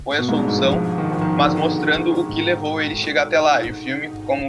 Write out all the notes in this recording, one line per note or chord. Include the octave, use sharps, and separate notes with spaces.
B2
G#2
G2
G#2
F3
D#3
F3
D#3
D3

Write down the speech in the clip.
foi a solução, mas mostrando o que levou ele a chegar até lá. E o filme, como